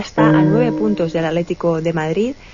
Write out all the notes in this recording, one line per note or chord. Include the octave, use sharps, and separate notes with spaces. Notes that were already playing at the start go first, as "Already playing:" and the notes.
D#3 D#4 C5 D5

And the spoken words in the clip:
está a nueve puntos del Atlético de Madrid,